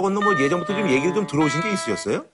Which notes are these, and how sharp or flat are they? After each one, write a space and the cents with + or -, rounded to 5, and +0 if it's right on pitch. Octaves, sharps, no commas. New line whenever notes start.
D#5 -45
D3 -30
E4 +0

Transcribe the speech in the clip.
건너 뭐 예전부터 좀 얘기를 좀 들어오신 게 있으셨어요?